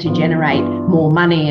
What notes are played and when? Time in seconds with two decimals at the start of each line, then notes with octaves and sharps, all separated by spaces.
0.05 D3 F3 B3 F4
0.50 G2 E3 B3 F4
0.93 E3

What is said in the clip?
to generate more money.